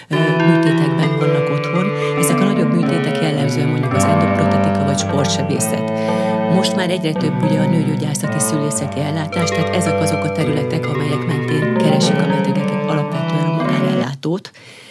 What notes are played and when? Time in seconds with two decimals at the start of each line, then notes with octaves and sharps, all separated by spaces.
0.13 E3 F#4
0.40 E4
0.67 E3 G4
1.03 A4
1.21 D3 B4
1.64 B4
1.75 A4
2.02 A4
2.17 C#4
2.29 B3
2.56 A3
2.83 C#3 C#4
3.37 B2
3.83 B3
3.91 G2 C#4
4.03 A3
4.09 B3
4.28 A3
4.46 G3
5.00 G2 E3
5.09 F#3
5.18 E3
5.54 A2
6.08 F#3
7.16 B2 F#3
7.43 G3
8.24 A2 A3
8.79 G2
9.32 G2 B4
9.42 A4
9.52 G4
9.61 A4
9.86 B4
10.13 B4
10.41 B2 A4
10.84 A4
10.95 G4
11.13 A4
11.31 G4
11.49 F#4
11.62 A3
11.76 G3
11.89 E3
12.03 C#3 F#3
12.30 G3
12.57 D3
13.11 E3
13.60 B3
13.65 F#3 A3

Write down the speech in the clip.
műtétekben vannak otthon. Ezek a nagyobb műtétek jellemzően mondjuk az endoprotetika vagy sportsebészet. Most már egyre több ugye a nőgyógyászati szülészeti ellátás, tehát ezek azok a területek, amelyek mentén keresik a betegek alapvetően a magánellátót,